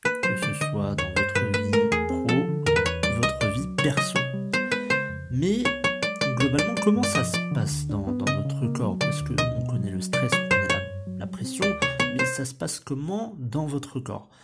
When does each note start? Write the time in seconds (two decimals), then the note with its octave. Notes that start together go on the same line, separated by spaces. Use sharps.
0.04 A#3 B4
0.23 F#3 C5
0.42 D3 D5
0.61 D3 D#5
0.80 D#2
0.98 D#2 C#5
1.16 G2 C5
1.35 G2 B4
1.54 A3 B4
1.73 A3 A#4
1.91 E2 G#4
2.10 C4
2.29 F3 A4
2.48 D3
2.66 E2 A#4
2.76 B4
2.85 E2 C#5
3.03 G3 D5
3.23 C2 D#5
3.41 C#2 D5
3.60 F#3
3.78 C#3 C#5
3.97 F#3 D#5
4.16 C3 C#5
4.34 G3
4.53 B3 C5
4.71 G#3 B4
4.90 C#3 C5
5.09 F2
5.27 C2
5.46 C2
5.65 B3 C#5
5.83 F#3 C#5
6.02 G#3 D5
6.21 G#3 D5
6.40 D#2 C#5
6.58 F#3 D5
6.77 G#3 D5
6.95 G2
7.03 D5
7.15 F3 D#5
7.33 F3 D5
7.51 D3
7.71 D2
7.90 D4
8.07 B3
8.26 C#3 D#5
8.45 C#3
8.64 A#3
8.83 F#3
9.01 D3 D5
9.21 D2
9.38 B2 D#5
9.58 B2
9.76 F#3
9.95 F#3
10.13 C3 D5
10.32 F#3 C#5
10.51 F#2 C5
10.69 F#2 C#5
10.87 G2
11.07 F#3
11.25 G3
11.44 C4
11.62 D2 D5
11.82 C3 C#5
12.00 B3 C#5
12.19 C5